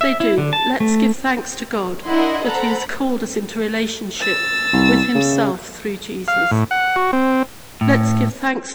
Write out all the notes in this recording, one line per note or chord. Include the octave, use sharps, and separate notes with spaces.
E5
E4
D3
A5
A3
D4 E4 A#4 D#5 F#5 C6
A4 C5 F#5 A#5 B5
E6 A6
C2
C#3
F5
A2
F#5
F#4
C4
A2